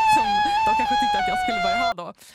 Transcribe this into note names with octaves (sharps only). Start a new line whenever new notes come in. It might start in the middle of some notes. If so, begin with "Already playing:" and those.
Already playing: A5
G#5
A5
G#5
F#5
F5